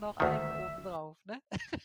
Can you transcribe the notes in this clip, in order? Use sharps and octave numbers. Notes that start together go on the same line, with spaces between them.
D2 D#3 E5